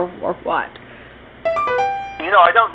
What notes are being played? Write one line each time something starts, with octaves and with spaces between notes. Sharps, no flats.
E5
D6
B4
G5